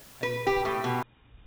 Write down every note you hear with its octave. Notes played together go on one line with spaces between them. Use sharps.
B4
G4
A2
B2